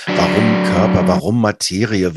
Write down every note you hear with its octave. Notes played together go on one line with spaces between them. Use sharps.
F#3 D4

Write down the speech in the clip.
Warum Körper? Warum Materie?